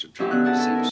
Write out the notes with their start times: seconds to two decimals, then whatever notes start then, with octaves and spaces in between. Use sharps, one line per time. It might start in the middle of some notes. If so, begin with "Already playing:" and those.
0.19 F3 F#3 C#4 G4 D#5 E5
0.31 D3 B3 F#6
0.45 G#4 F#5 A5
0.57 C#4 E4 A4
0.75 D#4 E4 A#4